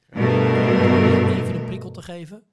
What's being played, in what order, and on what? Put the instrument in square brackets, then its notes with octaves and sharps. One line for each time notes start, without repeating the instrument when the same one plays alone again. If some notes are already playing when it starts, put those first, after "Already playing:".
[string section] G2 B2 A3 A#4